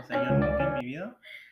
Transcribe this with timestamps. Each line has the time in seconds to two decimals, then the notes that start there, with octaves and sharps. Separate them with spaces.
0.15 C#4
0.29 C#2
0.42 D5
0.60 C#4